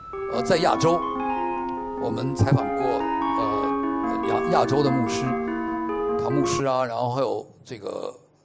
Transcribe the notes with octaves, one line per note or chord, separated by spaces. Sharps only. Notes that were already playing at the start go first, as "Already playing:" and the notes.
Already playing: E6
G4
A#3
E4
C4 C#6
G#4
C6
C4 G#5
A#5
F4
C4
G#4
C4
F4
C#4 G5
G#4 F5
C#4 G#5
E4 A#5
C#4 C#6
G#4
C#4
E4
A#3
G4
A#3
E4
A#3
G4
A#3
E4
A#3
G#4
A#3
F4
C#6